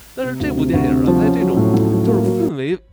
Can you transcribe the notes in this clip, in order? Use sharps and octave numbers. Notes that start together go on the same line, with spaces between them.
C3
D2
C3
D2
C3
F3
C#4
F#3
A2
A2
F#3
A#3
F#3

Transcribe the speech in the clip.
但是这部电影啊，在这种就是氛围。